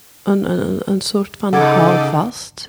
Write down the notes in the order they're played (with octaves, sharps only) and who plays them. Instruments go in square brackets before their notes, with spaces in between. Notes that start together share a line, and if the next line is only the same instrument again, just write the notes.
[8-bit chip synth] C#3 [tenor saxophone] D#4 [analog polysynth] A4 D6 [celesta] F#5 G#6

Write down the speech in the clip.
een, een, een soort van houvast.